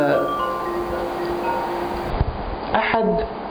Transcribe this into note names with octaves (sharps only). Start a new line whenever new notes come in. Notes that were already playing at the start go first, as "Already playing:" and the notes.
Already playing: F4 F6
C5 D6
D6
C5 C6
F4
C5
F4
C5 A#5
F4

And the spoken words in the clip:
وأحد